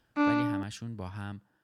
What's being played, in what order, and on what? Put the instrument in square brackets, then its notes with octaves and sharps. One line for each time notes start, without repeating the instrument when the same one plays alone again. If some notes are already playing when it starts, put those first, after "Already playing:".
[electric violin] D4